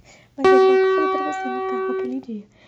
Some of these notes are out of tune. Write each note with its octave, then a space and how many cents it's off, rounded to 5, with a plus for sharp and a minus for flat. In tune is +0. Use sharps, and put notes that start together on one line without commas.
F#4 +45